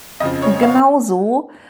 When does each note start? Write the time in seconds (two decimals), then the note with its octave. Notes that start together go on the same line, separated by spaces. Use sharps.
0.20 F2 D#5
0.23 C#3 F3
0.42 C#5
0.63 F5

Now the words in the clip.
Und genau so